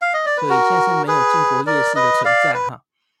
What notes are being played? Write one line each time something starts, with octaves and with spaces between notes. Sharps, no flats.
F5
D#5
D5
B4
F#4 A#4
G#4 B4
A#4 D5
B4 D#5
D5 F5
B4